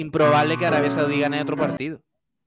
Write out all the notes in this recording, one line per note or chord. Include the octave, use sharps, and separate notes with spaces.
B2 C6 D6
F#3 A3 C#4
C#3
E3 G3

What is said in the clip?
improbable que Arabia Saudí gane otro partido.